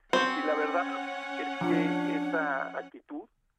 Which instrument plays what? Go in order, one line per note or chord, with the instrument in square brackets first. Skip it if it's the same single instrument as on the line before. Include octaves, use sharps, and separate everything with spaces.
[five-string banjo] C4 [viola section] C#4 F#5 [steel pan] F#4
[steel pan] F3 [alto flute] D4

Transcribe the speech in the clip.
Y la verdad es que esa actitud